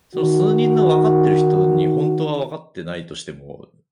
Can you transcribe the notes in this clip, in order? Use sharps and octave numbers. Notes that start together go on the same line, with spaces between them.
D#3 F#4